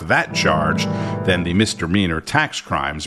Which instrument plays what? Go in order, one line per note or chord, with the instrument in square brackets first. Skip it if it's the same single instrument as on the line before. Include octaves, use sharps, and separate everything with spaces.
[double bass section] G#2 B2 D#3 E3 G3 A3